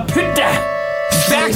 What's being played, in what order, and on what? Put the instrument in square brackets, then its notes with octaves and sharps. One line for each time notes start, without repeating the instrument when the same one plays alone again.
[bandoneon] C#5 D5 E5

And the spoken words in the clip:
pyt da! Stærkt,